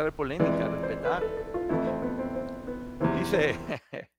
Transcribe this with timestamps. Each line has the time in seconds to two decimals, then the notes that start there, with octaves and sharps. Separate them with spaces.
0.40 F2 E3 G#3 D5
0.61 D5
0.83 C5
1.05 B4
1.21 A4
1.37 A4
1.54 F4
1.69 F2 E3 A3 E4
1.87 C4
2.02 B3
2.19 C4
2.36 C4
2.67 B3
3.00 E2 C3 E3 C4
3.33 C4